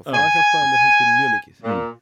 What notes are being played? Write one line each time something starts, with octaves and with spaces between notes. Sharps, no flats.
G#5
A#2